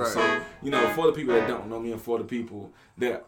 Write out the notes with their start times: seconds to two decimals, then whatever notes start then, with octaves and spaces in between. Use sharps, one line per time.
0.15 B2 A3 E4 G#4
0.72 C#3 G#3 D#4 G#4
1.28 F#2 C#3 F#3 B3 D#4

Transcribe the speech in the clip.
Right. So you know, for the people that don't know me, and for the people that